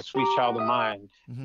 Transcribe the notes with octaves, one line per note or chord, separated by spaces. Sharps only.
G4 A#5 D6
F#5
E5 D#6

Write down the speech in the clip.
"Sweet Child of Mine," Mhm.